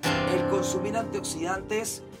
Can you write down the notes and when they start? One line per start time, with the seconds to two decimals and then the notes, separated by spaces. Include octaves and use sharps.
0.03 E2 G2 C3 C4 D4 F5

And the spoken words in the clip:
el consumir antioxidantes